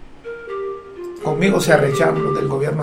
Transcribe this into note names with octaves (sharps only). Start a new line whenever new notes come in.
A#4
G4
F4
G#4
A#4
G#4
G4
G4